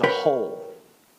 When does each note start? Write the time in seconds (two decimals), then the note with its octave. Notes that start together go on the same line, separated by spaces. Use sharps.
0.03 A#4 B4 C#5 G5 B5